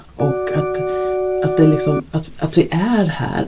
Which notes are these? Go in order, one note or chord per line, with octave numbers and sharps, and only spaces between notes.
F#4 D5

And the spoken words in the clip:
och att, att, det liksom, att, att vi är här.